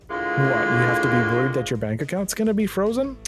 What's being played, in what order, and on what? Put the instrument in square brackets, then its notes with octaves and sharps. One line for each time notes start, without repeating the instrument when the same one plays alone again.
[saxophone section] D2 A2 G#3 A#3 F4